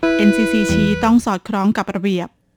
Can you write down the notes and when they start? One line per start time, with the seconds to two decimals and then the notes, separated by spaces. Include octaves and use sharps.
0.03 E4 B4
0.69 E2 G3